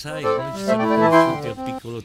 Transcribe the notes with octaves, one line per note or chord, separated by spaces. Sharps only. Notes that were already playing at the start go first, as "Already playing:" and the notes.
C4
C4 A4 D5
E4
G3
A3 C5 E5
D5 G5
E4
D5 G5
E3 E5 A5
E4 G5 C6
D3
C4
C4